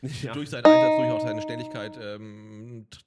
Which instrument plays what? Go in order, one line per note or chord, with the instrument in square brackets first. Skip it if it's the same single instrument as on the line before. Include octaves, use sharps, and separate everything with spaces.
[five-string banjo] D#4